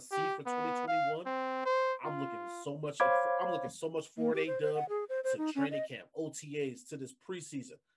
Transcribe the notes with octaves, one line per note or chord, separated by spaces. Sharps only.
G4
B3
F5
C4
C5
F4
C5 C#5 F5 B5 D6 G#6
A#3
G4
C5
C5
F#5
G#4
C5
C5
D#4
C#4
D#5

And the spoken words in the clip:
C for 2021, I'm looking so much. I'm looking so much forward, a dub to training camp, OTAs, to this preseason.